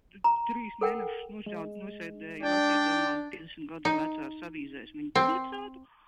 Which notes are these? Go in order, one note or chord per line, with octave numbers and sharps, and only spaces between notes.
A#5
A4 A#4 F#5 G5
G#3
D4 D5 G5
D#4
C4